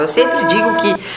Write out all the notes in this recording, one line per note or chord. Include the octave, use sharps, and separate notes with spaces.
E4